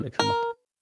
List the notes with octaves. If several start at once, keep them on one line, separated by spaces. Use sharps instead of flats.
A#4